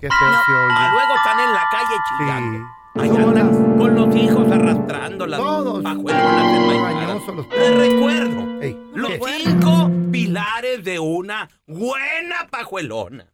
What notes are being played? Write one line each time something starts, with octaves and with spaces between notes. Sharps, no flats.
B5 C6 F6 A#6 B6 E7
A5 F#7
D6 A6
G2 A#2 C#3 A3
G2
B1 A#2 C#4 A#4 G5 B5 C6
A#3 B4
E3 F3